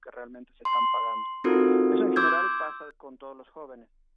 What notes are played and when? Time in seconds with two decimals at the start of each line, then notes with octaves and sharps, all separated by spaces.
0.65 C6
1.44 C4 D#4 F4 F#4 A4 A#4
2.16 C6 D6 E6 G6 G#6